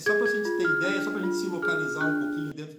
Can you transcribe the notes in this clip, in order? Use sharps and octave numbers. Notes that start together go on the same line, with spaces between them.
G#4 G#6
G#6
F4
F6
D4
F4
G#4 F6
D4 F#6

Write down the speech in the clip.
Só para a gente ter ideia, só para a gente se localizar um pouquinho dentro